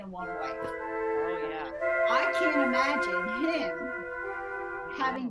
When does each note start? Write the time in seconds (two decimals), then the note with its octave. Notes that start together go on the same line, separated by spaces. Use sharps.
0.17 E4 A4 C5 F5 F6
0.38 E5 E6
0.58 B4 B5
0.78 A4 A5
1.71 D5
1.79 F4 C5 E5
3.40 F4 B4 E5
4.20 G4 G5
5.01 E4 A4 A5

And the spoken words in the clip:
and one wife. Oh yeah I can't imagine him having Mhm.